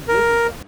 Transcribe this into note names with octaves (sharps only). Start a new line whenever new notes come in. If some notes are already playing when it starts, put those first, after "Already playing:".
A#4